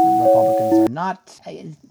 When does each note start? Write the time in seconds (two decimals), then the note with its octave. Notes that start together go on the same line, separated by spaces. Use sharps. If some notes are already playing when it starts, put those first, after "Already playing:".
Already playing: E4 F#5
0.25 C#5
0.72 E4